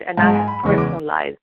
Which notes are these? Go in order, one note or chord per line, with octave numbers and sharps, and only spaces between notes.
G#2 G#3 A5
G#5
B5
E2 C#3 E3 G#3 C#6
D6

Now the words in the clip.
and I have personalized